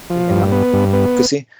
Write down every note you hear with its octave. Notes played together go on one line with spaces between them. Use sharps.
F3
G2
B3
G2
B3